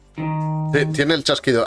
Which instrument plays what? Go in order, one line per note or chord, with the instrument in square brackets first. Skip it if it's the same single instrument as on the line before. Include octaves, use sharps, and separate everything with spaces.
[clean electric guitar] D#3